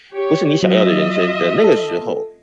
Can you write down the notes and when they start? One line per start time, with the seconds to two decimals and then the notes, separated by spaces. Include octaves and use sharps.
0.12 G4 C#5
0.63 F#3 F4 D#5 E5
1.64 A4